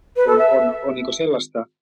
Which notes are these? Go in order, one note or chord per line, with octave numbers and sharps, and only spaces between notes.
B4
A4
E5